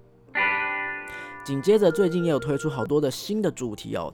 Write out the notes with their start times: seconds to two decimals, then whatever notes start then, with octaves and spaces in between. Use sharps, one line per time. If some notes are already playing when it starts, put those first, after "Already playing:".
0.35 D4 G4 B4
1.90 A#4